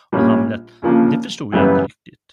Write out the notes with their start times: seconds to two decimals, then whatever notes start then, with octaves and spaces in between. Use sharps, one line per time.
0.12 A#1 A#2 G3 A#3 C#4
0.82 D#2 C#3 F3 A#3 D4
1.52 F#2 C#3 E3 G3 B3